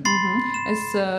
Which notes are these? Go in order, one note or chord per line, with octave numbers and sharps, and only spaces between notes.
B5 C6 A6 C7
E7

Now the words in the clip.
Mm -hmm. Es